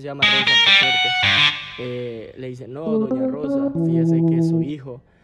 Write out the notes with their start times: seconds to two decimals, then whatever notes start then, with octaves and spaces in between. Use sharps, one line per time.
0.23 G#3
0.47 A#4
0.67 G3
0.83 F#5
1.23 G2
1.37 D3
2.86 A3
3.11 C4
3.44 C#4
3.75 E3